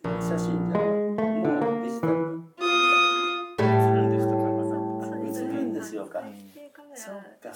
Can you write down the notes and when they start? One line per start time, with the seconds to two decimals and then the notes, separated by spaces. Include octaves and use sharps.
0.04 A#1
0.75 G#3
1.18 A3
1.45 D3
1.61 A#3
2.03 E3
2.60 F4 D#6
3.58 A2 G3